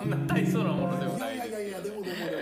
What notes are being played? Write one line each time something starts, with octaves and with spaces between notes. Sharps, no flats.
C#3 E3 E4
D#3 F#3 D#4
C5 F5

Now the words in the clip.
そんな大層なものでもいないいやいやいやでもでもで